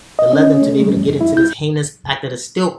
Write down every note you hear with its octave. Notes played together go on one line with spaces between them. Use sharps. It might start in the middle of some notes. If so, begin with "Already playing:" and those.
D#5
C#4
C#4
A3
G3
F2
E4
G6